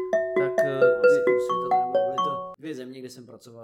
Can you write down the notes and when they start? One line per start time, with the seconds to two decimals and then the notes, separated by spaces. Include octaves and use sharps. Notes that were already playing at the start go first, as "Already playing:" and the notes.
Already playing: F#4
0.13 E5
0.37 F#4
0.58 E5
0.82 B4
1.04 B4
1.27 F#4
1.49 C#6
1.71 F#5
1.95 C#5
2.18 C#6